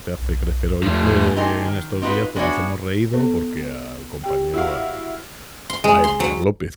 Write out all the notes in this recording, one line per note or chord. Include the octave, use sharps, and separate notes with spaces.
B1
E2 F3 A3
E3 A3 D#4 G4 G#4 C5
D#3
C4 D#4 F4 F#4 B4
G#3 B3 D4 F#4 C#5 E5
B3 A4 C5
G4 G5
E4 F#4 F5
C6
G#3
C6
F#3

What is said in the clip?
te hace crecer. Hoy, eh, en estos días, pues nos hemos reído porque al compañero, a, a Edgar López,